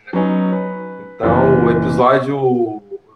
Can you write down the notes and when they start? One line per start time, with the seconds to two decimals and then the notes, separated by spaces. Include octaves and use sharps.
0.13 F#3 B3 C#4 D#4
0.52 B4
1.23 F#1 E3